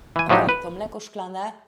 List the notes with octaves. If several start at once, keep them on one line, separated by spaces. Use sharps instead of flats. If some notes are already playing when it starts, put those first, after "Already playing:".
E3 G#5
A2 F3 F#3 D4 D#4 G4
B4